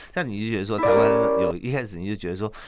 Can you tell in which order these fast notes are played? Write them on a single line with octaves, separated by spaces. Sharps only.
E4 D5 A#4 G4 C#4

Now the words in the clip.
像你就觉得说台湾有一开始你就觉得说